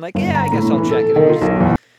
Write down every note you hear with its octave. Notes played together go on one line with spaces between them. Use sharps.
G1
A#5
A2
E3
A4
D#3
F4
B1
E2